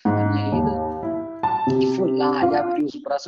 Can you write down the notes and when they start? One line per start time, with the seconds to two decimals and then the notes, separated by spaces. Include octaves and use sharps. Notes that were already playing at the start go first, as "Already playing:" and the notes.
0.05 G#2
0.52 D#2
1.03 E4
1.43 A5
1.67 C3
2.42 F4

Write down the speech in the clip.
a minha ida, que foi lá e abriu os braços.